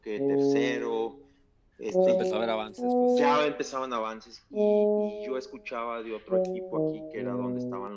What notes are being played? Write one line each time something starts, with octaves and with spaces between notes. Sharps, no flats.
C#3
F#3
B3
G#3
F#3
D#3
B2